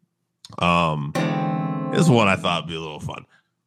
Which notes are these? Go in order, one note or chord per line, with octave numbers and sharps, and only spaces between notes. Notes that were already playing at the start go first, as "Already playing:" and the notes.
B2 D3 E3 G#3 A3 C4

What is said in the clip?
Um, here's one I thought would be a little fun: